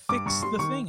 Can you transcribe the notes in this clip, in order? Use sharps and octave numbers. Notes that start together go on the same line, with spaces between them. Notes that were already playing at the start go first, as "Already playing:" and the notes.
G2 D6
G2 C#6
G3 C6
D#3 C#6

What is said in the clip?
Fix the thing.